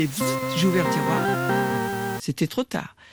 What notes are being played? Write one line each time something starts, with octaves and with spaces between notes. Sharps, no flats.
C3 C4 C5
C3
C4
G3 A#3 A#4
C3
F4
C3 G4
F4
G3 A#3 G4
A#2
A#2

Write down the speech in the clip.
Et j'ai ouvert le tiroir. C'était trop tard.